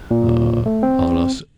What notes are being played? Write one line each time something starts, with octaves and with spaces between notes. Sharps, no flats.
A#2
A3
C4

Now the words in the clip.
uh, on us